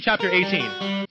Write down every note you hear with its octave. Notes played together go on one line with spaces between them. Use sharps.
A#4
G3
F#4
G3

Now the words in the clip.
chapter 18.